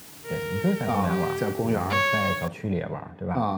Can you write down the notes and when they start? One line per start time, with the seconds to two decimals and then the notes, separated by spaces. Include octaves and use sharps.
0.26 A#4
1.08 G4
1.90 C#5